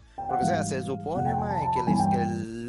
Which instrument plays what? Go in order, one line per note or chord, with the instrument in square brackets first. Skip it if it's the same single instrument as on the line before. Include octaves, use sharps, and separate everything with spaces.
[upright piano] G5
F#5
G#2 E3 G3 F5
F2 C3 F3 F#5
G5
G#5
A5
A5
B5
G2 E3 G3 G#5
G5
G5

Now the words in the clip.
Porque, o sea, se supone, man, que, la- que el